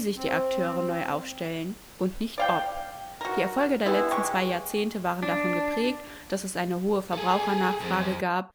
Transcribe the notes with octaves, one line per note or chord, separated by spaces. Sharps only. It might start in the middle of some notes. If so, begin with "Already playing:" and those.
C4
D5 F5 G5
F#4 A#4
G3 G#3 B3 E4
G#3 G4 C#6
D4
G#4 A4
F2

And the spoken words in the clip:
sich die Akteure neu aufstellen und nicht ob. Die Erfolge der letzten zwei Jahrzehnte waren davon geprägt, dass es eine hohe Verbrauchernachfrage gab,